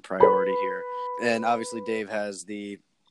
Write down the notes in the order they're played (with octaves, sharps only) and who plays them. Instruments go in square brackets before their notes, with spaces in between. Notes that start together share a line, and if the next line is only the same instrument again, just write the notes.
[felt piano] B4 B5